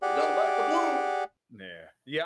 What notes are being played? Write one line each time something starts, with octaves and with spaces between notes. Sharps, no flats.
G4 G#4 D5 F#5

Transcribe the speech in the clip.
We got to back the blue. Yeah, yeah.